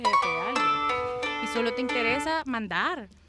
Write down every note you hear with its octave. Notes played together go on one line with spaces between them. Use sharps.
B5
C#6
B3 D6
D4 A4 E6
B3
D4 A4
B3
D4 A4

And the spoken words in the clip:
jefe de alguien. Y solo te interesa mandar.